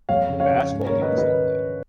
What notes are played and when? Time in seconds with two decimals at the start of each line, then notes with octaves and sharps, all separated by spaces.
0.09 F2 C#5 F5
0.29 C#3
0.40 C#5 F5
0.51 C#3
0.71 G#2
0.87 A#4 C#5
0.92 D#3
1.02 B4 D#5
1.12 D#3
1.18 B4 D#5